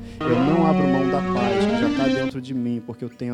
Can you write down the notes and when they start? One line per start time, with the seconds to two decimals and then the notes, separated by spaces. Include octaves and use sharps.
0.21 D#3
0.27 E3
0.34 F3
0.42 F#3
1.37 G#3
1.44 G3
1.58 G#3
1.70 A#3
1.82 D4
1.96 C4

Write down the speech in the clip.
Eu não abro mão da paz que já está dentro de mim, porque eu tenho